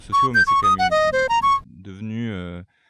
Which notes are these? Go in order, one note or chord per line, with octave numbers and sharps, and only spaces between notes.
C#6
G6
C#6
D#6
F#5
D#5
C5
A#5
C#6